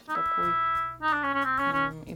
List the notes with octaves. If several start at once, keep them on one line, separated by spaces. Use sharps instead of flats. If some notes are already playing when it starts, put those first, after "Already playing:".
D#4
E4
D#4
D4
C#4
C#4
C4
C#4
C#4